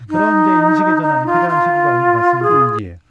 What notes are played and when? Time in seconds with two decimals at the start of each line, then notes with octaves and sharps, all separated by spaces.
0.10 D#4
1.02 D#4
1.26 F4
1.49 F4
2.43 G#4